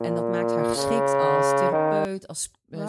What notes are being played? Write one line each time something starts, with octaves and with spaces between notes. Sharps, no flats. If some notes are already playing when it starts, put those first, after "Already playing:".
Already playing: A#2
C#3
D#3